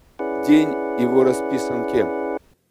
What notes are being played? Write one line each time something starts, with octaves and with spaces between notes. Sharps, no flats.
C#4 E4 G#4 B4 D5 F#5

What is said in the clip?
день его расписан кем?